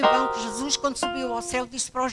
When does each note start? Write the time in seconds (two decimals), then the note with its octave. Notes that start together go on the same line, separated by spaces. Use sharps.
0.03 F#4 G4 A#4 C5 D#5
1.03 F4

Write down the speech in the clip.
em vão que Jesus, quando subiu ao céu, disse para os